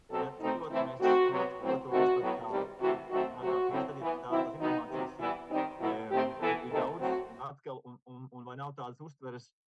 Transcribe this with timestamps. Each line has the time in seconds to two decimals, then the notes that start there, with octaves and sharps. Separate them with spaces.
0.10 B2 F#3 C4 A4
0.40 B2 A3 C4 D#4
0.70 A2 E3 A3 C4 E4
1.00 D#3 A3 C4 F#4
1.30 C3 F#3 B3
1.60 A2 F#3 C4
1.90 C3 D#3 A3 C4 F#4
2.20 A2 F#3 B3
2.50 C3 D#3 G3
2.80 C3 E3 A3 F#4
3.10 D#3 F#3 A3 C4 F#4
3.40 C3 F#3 A3 C4 F#4
3.70 A2 F#3 C4
4.01 E3 B3
4.30 D#3 F#3 C4 E4
4.60 D#3 F#3 B3 D#4
4.90 C3 D#3 F#3
5.20 E3 G3 B3 E4
5.50 D#3 G3 C4 D#4
5.80 B2 F#3 B3 E4
6.10 D#3 A3 C4 G4
6.40 E3 B3 A4
6.70 C3 D#3 A3 C4 A4
7.00 A2 F#3 C4 F#4